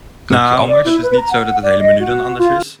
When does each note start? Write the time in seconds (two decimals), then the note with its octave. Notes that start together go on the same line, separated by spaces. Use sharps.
0.68 D5
0.85 E4
1.03 B4
1.17 A#5
1.30 F#5
1.63 D5
1.79 D#5
1.99 F#4
2.38 F4